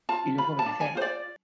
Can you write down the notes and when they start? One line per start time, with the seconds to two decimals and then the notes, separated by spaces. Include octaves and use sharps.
0.09 F4 A5
0.38 F4 B5
0.59 A5
0.66 D4
0.81 G#5
0.95 F4 C5
1.02 D5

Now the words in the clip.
Y luego obedecer.